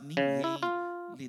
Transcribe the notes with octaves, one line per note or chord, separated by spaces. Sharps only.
C#3
E4
F4